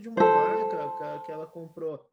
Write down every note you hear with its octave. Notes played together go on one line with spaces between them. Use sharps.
A4 C5